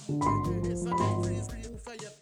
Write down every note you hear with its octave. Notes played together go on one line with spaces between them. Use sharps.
D3
B5
G#1 C6
F3
F3
F3
B5
G#1 C6
F3